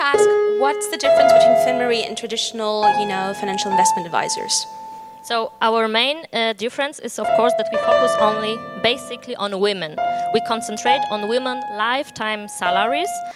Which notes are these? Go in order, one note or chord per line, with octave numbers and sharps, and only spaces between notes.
G#4
E5
F5
E5
G#5
A5
F5
E5
D5
E5
D5
D5
F5
G#5
F5